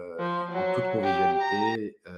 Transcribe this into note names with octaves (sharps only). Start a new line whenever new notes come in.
F3
F#3
G4
A#5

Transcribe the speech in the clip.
en toute convivialité,